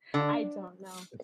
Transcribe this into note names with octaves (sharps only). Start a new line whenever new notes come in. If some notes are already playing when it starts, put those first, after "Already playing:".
D3